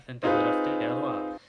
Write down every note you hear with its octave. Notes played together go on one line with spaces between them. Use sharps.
C4 D#4 F4 G#4 B4